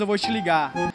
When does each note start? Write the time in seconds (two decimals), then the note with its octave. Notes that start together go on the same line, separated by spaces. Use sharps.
0.23 G5
0.75 F3 G#5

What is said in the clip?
eu vou te ligar.